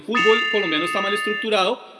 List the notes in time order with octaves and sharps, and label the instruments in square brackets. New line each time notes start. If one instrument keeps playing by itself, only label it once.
[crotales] D#6 A6 C7 C#7 E7 F7